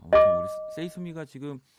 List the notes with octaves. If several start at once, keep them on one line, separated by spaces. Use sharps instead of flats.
D#5 D6